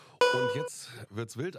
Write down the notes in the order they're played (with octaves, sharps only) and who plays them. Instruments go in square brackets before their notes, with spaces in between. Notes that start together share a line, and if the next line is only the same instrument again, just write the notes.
[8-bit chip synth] B4